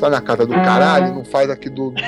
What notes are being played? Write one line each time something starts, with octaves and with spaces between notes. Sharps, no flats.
F#3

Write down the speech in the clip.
lá na casa do caralho e não faz aqui do,